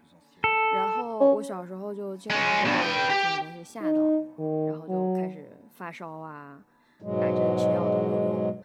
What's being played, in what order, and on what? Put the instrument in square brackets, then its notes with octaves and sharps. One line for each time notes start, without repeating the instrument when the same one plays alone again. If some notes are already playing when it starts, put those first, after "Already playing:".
[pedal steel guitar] A4
[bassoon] C#4
[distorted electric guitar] G#3 C#4
G2 B2
B4 G5
G4
[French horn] D#4
D#3
F#3
[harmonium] G#2 B2 F#3 G#3